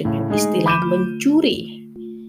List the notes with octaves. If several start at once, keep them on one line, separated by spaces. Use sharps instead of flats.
A2 C#3
G#3 D#4 G#4
B5 D6 G6 D#7 E7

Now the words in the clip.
dengan istilah mencuri.